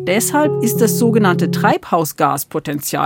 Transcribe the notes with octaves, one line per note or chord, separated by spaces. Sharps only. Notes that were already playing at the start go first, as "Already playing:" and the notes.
Already playing: C#3 F#4
F3
C#3 G#4
F3
C#3
F3